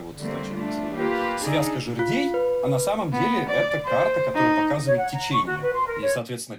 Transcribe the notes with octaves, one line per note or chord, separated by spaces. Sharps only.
D3 G3 A3 A#3 C4
A3 D4 F4
A#3 F4 G4 B4
D4 D#4 G#4 A4
F4
B4
B3
D5
C5
D#4
C#5
F#5
A#5
C#6
F#4
B4
C6
A#4
C#5